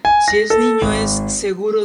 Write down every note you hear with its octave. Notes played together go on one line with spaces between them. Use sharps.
G#5
A#6
A4
G#1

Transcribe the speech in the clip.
si es niño es seguro